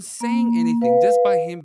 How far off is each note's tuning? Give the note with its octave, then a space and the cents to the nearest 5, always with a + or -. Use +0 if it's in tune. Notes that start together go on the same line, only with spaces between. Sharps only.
A#3 +0 A#5 +30
B4 -5 F5 +0